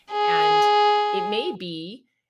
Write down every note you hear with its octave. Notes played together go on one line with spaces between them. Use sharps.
G#4